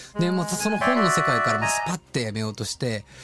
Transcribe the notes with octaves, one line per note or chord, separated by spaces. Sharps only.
G#3
G#5
C#5 D5 E5 G5 C6
F#4 D5 E5
D#5 G#5 A#5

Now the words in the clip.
で、もうその本の世界からもスパッてやめようとして、